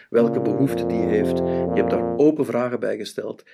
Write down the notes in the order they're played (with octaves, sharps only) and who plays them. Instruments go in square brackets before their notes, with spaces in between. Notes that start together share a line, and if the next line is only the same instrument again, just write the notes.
[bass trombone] A#2 [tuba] C#3
[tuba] F2 [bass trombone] A#2
[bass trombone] C3
A#2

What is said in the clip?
welke behoeften die heeft. Je hebt daar open vragen bij gesteld.